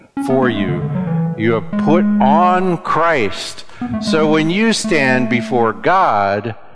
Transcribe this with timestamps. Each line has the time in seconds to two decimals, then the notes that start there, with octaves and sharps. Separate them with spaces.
0.17 C#4
0.30 B3
0.42 A3
0.56 G#3
0.68 D3
0.82 D3
0.95 F#3
1.07 E3
1.73 G#3
3.81 B3
3.93 A3
4.07 G#3
4.20 G#3
4.84 A3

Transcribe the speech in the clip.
for you. You have put on Christ. So when you stand before God,